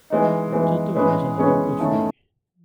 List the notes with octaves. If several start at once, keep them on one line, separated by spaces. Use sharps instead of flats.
E3 G#3 D#4
E3 G#3 D#4
E3 G#3 C#4 G#4 B4
E3 G#3 C#4 G#4 B4
D#3 A3 C#4 E4 A4